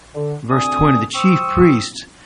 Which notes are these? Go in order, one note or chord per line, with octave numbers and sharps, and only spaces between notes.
D3
D2 D3 C4 G#5 D#6
C5 G5 C#6 D#6 E6